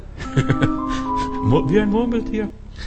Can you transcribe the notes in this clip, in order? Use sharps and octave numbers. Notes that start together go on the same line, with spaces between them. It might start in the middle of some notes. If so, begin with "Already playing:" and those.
C4 E6
D#4 D6
C4 C6
G#4 B5
C4
D#4
C4
E4